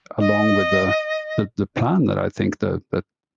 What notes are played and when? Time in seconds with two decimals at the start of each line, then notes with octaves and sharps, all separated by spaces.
0.20 D#5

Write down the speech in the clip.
along with the, the, the plan that I think the that